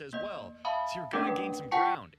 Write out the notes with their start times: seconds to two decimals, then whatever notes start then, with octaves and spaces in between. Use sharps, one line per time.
0.13 A#3 D#5
0.65 E5 F5 A5 B5 D#6
1.13 A3 A#3 C#4 D4 A#4 G5
1.27 B4
1.71 F4 F#5 G5 A5 C#6 C#7